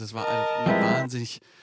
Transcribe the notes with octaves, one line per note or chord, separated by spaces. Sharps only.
A#4 D#5 A5
F3 G3 G#3 C4 E4 B4 E5